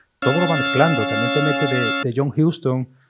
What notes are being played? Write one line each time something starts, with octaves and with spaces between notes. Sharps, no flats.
C#4 F5 E6 A6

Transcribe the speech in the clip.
todo lo va mezclando. También te mete de, de John Huston